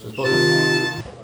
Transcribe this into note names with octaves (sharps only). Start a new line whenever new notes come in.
C3 D#3 D#4 F4 A5